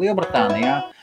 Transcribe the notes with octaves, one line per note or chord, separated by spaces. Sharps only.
F#3
B3
E4
F#4